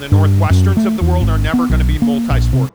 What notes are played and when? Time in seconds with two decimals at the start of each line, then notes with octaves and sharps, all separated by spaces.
0.12 G2
0.50 F#2
0.77 A3
1.01 E2
1.21 G#1
1.54 B3
1.70 B1
2.02 A#3
2.30 A#1
2.53 C3